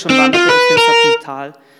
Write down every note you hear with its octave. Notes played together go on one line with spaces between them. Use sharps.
C4
F4
B4
A#4